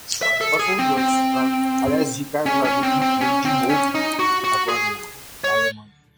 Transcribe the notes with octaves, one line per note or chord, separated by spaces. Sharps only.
E5
A4
G#4
C4
C4
C#4
C#4
C4
C4
C#4
C4
C#4
D#4
F#4
F#4
G#4
C#5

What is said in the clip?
Quase passou os dois. Aliás, o Ricardo largou muito bem de novo agora na, na Alemanha.